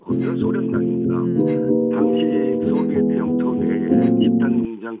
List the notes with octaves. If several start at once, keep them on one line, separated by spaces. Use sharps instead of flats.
C3 F3 A3
C3 F3 A3
C3 F3 A3
C3 F3 A3
A#3 D#4 G4 B4
A#3 D#4 G4 B4
A#3 D#4 G4 B4
A#3 D#4 G4 B4
E3 G#3 B3
E3 G#3 B3
E3 G#3 B3
E3 G#3 B3
A#2 F#3 A3 C4 F4
A#2 F#3 A3 C4 F4